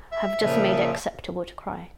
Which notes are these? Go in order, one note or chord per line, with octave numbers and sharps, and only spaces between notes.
E5
A#2 C#3 F3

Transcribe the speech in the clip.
have just made it acceptable to cry.